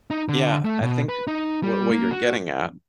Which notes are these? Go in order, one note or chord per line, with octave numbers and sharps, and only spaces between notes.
D#4
D3
A3
B2
B4
D#4
G3
A#3
F#4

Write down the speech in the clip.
Yeah, I think what, what you're getting at